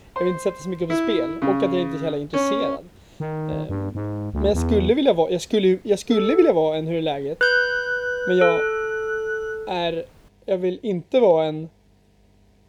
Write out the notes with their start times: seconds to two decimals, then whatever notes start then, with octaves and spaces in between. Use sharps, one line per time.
0.16 C5
0.90 E4
1.42 C#3
2.34 C#4
3.20 D#3
3.69 G2
3.95 G#2
4.34 D2
4.54 E2
6.09 A4
7.41 B4 F#6 G6
8.41 A4